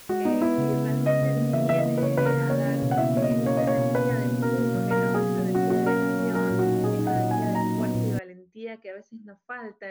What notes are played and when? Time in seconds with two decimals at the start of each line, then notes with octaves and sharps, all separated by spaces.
0.09 G#3 F#4
0.25 B3 D#4
0.41 B3 E4
0.58 C#3
0.73 C#3
0.90 C#3
1.06 C#3 D#5
1.22 C#3
1.37 A#3
1.53 E3 E5
1.69 E3 E5
1.78 D#5
1.86 A#3
1.98 B4
2.02 C#3 C#5
2.17 C#3 B4
2.25 A#4
2.34 C#3
2.50 A#3 C#5
2.66 C#4
2.82 B2
2.91 F#5
2.98 E4 E5
3.14 A#3 C#5
3.22 D#5
3.31 A#3
3.46 C#4 C#5
3.57 D#5
3.62 C#4
3.67 C#5
3.78 B2
3.95 B2 B4
4.10 B2
4.26 A#3
4.42 C#4 A#4
4.58 A#3
4.75 F#3
4.91 F#3 A#4
5.07 F#3
5.14 G#4
5.23 F#3
5.38 F#3
5.55 C#4 F#4
5.70 A#3 F#4
5.86 C#4 A#4
6.03 C#4
6.19 F#3
6.35 F#3 A#4
6.51 A#2
6.59 F#4
6.67 D#4
6.83 A#2 G#4
6.99 D#4
7.07 F#5
7.16 A#2
7.31 D#4 G#5
7.47 F#3
7.55 A#5
7.63 D#4
7.79 B3
7.95 A#2